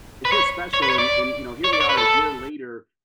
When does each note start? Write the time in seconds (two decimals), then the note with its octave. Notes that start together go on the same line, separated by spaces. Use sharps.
0.25 B4
0.32 C#5
0.73 C#5
0.82 B4
0.90 C#5
0.98 D5
1.64 C#5
1.73 D5
1.80 C#5
1.89 B4
1.97 A4